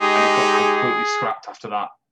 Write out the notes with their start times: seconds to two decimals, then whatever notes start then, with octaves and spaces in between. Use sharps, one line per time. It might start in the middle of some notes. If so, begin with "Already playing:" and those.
Already playing: G#3 D#4 G4 G#4
0.50 G#4